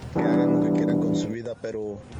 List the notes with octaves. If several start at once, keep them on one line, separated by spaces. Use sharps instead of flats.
E3 G3 B3 D4